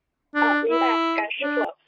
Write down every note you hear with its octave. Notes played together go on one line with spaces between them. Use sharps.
D4
E4
D4